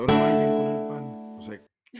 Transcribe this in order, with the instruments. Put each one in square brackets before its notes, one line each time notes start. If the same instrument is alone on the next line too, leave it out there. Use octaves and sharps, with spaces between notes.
[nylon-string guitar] A3 D4 [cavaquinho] E4 F#4 E5